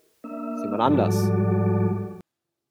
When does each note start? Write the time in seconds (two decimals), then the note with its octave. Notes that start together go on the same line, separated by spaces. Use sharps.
0.24 A#3 D4 E5
0.85 G#2 F3 G3 F#4 A4 D5